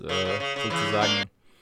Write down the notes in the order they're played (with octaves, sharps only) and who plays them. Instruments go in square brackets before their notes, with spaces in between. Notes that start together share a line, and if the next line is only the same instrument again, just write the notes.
[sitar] C#3
C#3
C#3
C#3
C#3 E3
A#3 D4